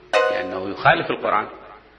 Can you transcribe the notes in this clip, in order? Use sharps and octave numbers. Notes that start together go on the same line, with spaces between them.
B4 C5 D#5 F#5